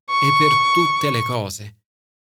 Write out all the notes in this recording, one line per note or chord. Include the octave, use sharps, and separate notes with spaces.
C#6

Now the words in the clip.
e per tutte le cose.